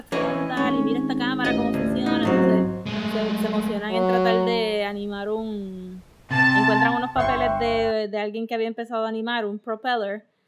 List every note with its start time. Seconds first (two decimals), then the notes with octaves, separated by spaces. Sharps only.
0.12 E3 C#4 D#5
0.57 G#1 C#4
1.45 A1 D#5
1.74 D2
2.06 D#4
2.23 G#2 F#3 C4
2.86 G#3 A3
3.90 F#3
6.31 C3 A5
7.16 G1 B4 C5 E5 G5 C6 C#6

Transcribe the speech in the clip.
esto está brutal y mira esta cámara cómo funciona. Entonces se, se emocionan en tratar de animar un... Encuentran unos papeles de, de alguien que había empezado a animar, un propeller,